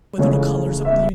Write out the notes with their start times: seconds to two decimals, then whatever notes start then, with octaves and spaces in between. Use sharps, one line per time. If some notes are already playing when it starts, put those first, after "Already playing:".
0.18 C#2 C#3 E3 A3 C#5
0.85 E5